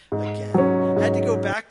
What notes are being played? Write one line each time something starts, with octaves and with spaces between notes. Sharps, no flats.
G#2
F#3 C#4
G#2